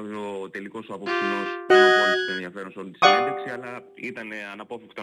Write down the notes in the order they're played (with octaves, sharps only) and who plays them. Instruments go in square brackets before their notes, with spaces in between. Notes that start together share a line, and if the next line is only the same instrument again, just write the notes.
[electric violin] F4 G4
[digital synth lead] F#4 [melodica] D#5 [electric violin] F#6 G#6
[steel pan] G4 D5 F5 F#5 C#6 D#6